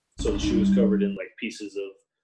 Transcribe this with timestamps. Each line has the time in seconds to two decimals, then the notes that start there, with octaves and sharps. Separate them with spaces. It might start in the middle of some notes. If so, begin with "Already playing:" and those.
0.19 C#4
0.27 D4
0.35 B3
0.42 D#4
0.50 G3